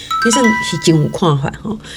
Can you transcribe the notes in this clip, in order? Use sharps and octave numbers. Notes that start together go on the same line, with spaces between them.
E6
G6
B5
B6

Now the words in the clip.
你是是真有看法哈？